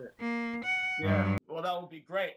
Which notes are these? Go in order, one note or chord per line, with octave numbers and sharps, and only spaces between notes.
A#3
F#5
G2 F#3